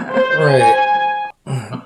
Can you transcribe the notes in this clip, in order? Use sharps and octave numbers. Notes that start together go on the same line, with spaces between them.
C5
G#5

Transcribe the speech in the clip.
right.